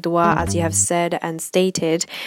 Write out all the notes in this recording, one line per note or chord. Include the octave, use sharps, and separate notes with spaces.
G#3
D#3
E2
G2